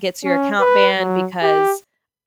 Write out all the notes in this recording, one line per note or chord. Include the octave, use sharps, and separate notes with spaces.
C#4
B4
F#3
G4